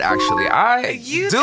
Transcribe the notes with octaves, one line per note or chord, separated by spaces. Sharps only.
D#4 F#4 C5 C6
C#6
A5
G#6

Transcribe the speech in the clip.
Actually, I You do.